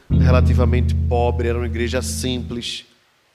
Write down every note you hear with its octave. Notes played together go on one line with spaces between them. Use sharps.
B1 E2 C3 E3 A3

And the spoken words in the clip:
relativamente pobre, era uma igreja simples.